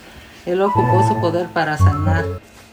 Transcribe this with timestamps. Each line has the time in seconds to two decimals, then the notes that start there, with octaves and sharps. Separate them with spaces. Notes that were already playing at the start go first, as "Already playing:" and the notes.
0.65 B5
0.75 A2 A5
0.83 B2
0.90 A2
1.79 F#2 C#6
1.92 E6
2.05 F#2 C#5
2.18 A4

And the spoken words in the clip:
Él ocupó su poder para sanar.